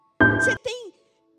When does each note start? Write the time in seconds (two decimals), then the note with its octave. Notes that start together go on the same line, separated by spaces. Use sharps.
0.20 G6